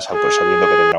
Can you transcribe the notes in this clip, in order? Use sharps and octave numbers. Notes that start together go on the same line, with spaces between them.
G#4